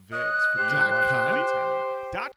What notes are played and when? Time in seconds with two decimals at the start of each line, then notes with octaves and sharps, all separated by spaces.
0.12 C#5 D#5 F#6
0.58 G4 C5